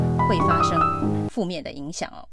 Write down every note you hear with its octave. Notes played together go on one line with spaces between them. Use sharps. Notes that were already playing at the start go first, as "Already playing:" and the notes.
Already playing: E2 B2 G#3
B5
G2 E3 G3 C#6
E6
D#6
D#6
E6
G#2 D#3 G#3